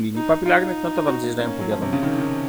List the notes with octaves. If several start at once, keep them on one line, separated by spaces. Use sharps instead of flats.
D#4
D#4 F4
F#4
A#3
A#3 C#4
F#3
F3 C#4
C3
C#3
D#3
D#3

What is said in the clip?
linii papilarnych, no to wam zjeżdżają powiadomienia.